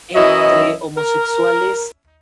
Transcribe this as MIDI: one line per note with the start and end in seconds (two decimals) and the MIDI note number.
0.15 0.76 42
0.15 0.76 52
0.15 0.76 54
0.15 0.76 64
0.15 0.76 75
0.96 1.88 70